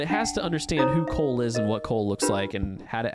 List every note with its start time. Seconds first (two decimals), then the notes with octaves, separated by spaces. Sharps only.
0.10 D4 F#5 G5 A5
0.77 D#4 E4 C5 C#5 A#5 D#6
1.07 E5
1.55 A#4 D#5
2.22 D4 F4 G4 A#4 B4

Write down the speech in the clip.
it has to understand who Cole is and what Cole looks like and how to